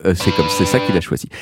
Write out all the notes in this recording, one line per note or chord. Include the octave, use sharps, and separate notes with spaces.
D4 B4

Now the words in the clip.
euh, c'est comme c'est ça qu'il a choisi.